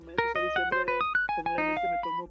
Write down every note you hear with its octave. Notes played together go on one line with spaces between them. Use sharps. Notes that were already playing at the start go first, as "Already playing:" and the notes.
A#4
D#5
F#5
C5
B4
D#6
F#6
G#5
G#5
D#4
F5
B5